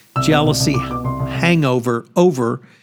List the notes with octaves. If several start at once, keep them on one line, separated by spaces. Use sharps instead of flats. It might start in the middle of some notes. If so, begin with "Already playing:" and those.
C2 E6
B2
C2
C2
C2 D6
E6
B2 D6
C2 C6
C2
C2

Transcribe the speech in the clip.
jealousy hangover over